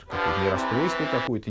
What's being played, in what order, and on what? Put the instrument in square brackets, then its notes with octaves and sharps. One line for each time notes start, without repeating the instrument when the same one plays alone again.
[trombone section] D3 F3 [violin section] D4 G4 B4
[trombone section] C3 E3 [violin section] C4 E4 B4
[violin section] C4